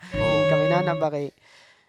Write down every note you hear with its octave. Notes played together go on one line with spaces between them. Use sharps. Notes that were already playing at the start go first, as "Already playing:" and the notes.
D3 D#3 C#5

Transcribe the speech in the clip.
oh. yun kami nana ba kay